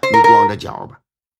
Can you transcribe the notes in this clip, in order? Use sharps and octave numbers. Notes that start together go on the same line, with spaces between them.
C5
A#4
A#4